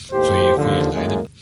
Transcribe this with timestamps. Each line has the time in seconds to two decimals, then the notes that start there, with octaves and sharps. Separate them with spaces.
0.11 D#2 A2 G4 C5
0.58 D#2 D3 F3
0.92 C#2 F#2 A2 D#3 G#3 A#3